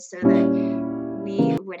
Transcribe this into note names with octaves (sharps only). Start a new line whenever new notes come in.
A#2 G3 C#4 E4
C#3 E3 A#3